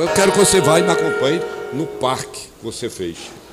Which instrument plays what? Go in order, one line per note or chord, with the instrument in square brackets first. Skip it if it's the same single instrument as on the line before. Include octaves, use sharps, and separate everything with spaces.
[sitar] F#3 [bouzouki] G#3 [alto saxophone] A#4